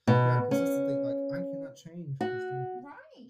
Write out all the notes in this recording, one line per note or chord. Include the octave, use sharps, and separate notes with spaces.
B2
C#4
F#4